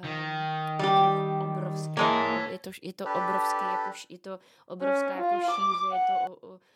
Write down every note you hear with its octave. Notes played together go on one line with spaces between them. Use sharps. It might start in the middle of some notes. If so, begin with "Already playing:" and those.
D#3
G3 G4
E3 G#3 A#3 C#5 A5
D4 G4 A4 B4
C#4
F4
D6
F#5